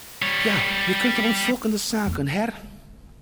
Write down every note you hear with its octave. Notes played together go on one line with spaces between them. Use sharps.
G3 C#5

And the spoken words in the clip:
Ja, wir könnten uns Folgendes sagen, Herr,